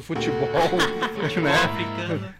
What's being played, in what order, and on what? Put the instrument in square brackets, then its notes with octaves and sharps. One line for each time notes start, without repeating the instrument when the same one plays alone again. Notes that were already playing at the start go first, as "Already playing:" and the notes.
[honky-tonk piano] D2 A#2 G4 [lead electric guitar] F#4 [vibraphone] A4
[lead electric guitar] D#3 C#5
[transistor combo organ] A#3 E4 B5
[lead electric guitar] G#2